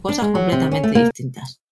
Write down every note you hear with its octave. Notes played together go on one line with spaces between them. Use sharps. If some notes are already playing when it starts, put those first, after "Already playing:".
D4
G#3
F#3
C3
C#4
A3
A#3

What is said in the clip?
cosas completamente distintas.